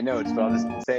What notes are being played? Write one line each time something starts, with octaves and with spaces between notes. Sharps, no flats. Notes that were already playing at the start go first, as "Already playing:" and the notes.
D4
A#3
D5
G#5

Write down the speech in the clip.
notes, but I'll just say